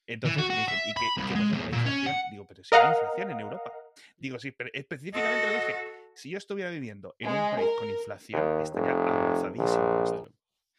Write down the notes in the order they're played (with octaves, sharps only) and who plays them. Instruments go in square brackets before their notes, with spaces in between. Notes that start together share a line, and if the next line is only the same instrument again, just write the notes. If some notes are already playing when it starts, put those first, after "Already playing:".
[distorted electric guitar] E3
F#4
F#4
E5
B5
C2
G#3
E2
A#2
C#4
F#5
[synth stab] A#4 D#5 F5 F#5 A#5
[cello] F#4 A4 [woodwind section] D#5
[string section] G#3
A#4
[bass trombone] D#2
F1
A#1